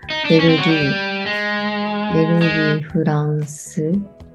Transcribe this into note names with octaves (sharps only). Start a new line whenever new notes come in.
D#4
D4
C#4
C4
F#3
G3
G#3
G#3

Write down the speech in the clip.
ベルギー、ベルギー、フランス、